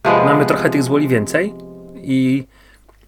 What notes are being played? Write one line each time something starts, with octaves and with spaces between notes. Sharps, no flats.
C3 F3 G#3 B3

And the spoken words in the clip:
mamy trochę tych złoli więcej i